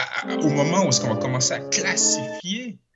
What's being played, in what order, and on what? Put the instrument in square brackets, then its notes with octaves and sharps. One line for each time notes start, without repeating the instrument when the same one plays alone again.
[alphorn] G3 [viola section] A3 C4
[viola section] F3 G#3 D5
[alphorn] G2
C#3
[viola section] A3
[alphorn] D#4 [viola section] A5